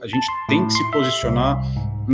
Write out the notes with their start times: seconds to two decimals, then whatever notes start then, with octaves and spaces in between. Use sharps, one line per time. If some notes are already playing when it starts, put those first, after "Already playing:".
0.13 A5
0.29 C6
0.49 A2
0.75 C6
0.93 E5
1.23 C2
1.76 G#2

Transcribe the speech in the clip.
a gente tem que se posicionar em